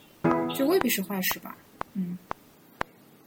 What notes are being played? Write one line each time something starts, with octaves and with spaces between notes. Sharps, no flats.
E3 B3 E4 G#4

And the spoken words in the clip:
这未必是坏事吧？嗯。